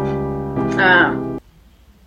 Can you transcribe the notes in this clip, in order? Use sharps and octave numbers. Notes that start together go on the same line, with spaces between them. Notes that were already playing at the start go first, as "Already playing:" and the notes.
Already playing: C#2 C#3 G3 G4
C3 E3 G#3 G4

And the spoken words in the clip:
Um,